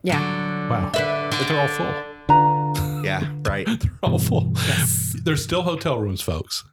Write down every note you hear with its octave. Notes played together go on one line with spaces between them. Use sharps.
D3 F#3
D3 B4 E5
D3
D3 F4 B4 A#5
G2 B2 E3 G3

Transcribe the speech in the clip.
Yeah. Wow. But they're all full. Yeah, right. they're all full. Yes. There's still hotel rooms, folks.